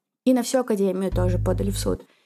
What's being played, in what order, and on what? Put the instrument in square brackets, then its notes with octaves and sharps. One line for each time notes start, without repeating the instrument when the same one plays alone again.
[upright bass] G#1